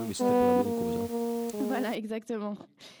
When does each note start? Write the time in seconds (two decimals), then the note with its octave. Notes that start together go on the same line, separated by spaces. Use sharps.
0.20 B3
0.65 A#3
1.09 A#3
1.53 G#3